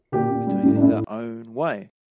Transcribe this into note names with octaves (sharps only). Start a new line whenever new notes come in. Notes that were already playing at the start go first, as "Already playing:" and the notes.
A#2 G4
A#2
G3
A2
D4
A2 E4